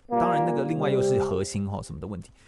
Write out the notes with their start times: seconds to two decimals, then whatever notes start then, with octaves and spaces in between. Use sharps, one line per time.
0.11 A#2 G3 A#3
0.72 C3 G3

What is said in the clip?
当然那个另外又是核心哈什么的问题，